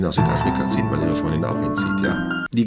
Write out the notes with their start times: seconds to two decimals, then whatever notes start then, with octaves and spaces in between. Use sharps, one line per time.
0.18 D2 A5
0.30 A#5
0.41 C3 G3 C4 A5
0.71 A2
0.98 A3 D4
1.25 A2
1.51 A3 D4
1.77 G2 F6
2.04 F3 C4 D#4 G6
2.31 F6